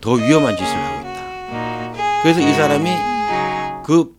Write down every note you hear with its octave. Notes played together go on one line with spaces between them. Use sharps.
D#5
C#3 A#3 C#4 G#4
F#4
A#2 A#3 D#4
G#4
G#2 D#3 G#3 F#4
G#4
C#3 F#3 D#4